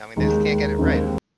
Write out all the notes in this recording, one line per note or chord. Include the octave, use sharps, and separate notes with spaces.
D#2 D#3 G#3 D#4
D#2 D#3 G#3 C4 D#4